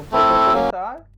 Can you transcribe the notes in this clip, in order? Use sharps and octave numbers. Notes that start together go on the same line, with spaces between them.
A3 C4 E4 A4
F#3 A#3 C#4